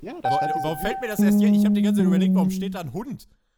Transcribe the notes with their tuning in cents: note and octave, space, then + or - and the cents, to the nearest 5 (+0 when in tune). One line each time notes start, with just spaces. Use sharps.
G5 -25
G#3 -15
F#3 +20